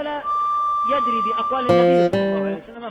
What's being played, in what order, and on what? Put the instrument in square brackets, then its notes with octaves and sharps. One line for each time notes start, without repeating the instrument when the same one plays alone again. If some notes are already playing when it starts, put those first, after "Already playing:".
[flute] D6
[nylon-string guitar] F3
G3